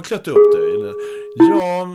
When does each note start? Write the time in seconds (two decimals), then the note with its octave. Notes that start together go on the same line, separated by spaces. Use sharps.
0.36 G#4
1.40 E4